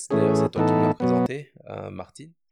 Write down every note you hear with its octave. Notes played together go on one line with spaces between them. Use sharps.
A2 E3 A3 C#4 G#4
A2 E3 B3 D#4 A4
B2 F#3 B3